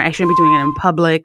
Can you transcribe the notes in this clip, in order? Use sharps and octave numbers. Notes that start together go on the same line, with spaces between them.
C6